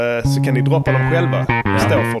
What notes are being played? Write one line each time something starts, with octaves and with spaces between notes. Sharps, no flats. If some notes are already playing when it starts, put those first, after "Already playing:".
C#3
C3
A#2
G2
G#2
A#2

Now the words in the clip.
eh, så kan ni droppa dem själva och Ja. stå för